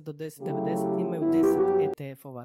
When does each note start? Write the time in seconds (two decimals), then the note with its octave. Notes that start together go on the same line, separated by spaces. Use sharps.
0.39 C#3 F#3 A3 E4 G4
1.21 G2 F#3 B3 E4
1.43 G4
1.58 F#4
1.63 G4